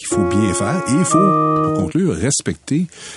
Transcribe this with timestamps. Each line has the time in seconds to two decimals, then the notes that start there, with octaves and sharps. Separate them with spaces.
0.11 C#4 F4
1.10 D#3 D#5 D6